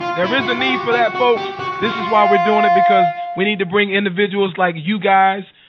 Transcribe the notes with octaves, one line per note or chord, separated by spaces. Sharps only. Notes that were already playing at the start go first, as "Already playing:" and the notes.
F4
E4
F#4
F4
G4
F#4
F#4
F#4
G4
F#4
F4
F#4
F4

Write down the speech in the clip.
There is a need for that, folks. This is why we're doing it because we need to bring individuals like you guys